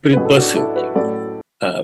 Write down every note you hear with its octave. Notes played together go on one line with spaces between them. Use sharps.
A1 A2 F#3 B4
A4
D4 F#4
E4 A4
F#4 B4
A1 A2 F#3 A4 D5